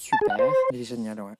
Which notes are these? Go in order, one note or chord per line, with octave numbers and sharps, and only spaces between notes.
A5
G#4
F#5
C5